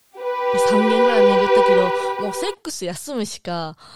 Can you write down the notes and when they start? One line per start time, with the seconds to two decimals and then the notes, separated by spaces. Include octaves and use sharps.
0.17 G4 B4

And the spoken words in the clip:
3軒ぐらい巡ったけど、もうセックス休むしか、